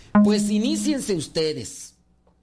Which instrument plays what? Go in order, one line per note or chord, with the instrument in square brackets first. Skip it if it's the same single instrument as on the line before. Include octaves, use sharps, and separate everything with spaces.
[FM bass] G#3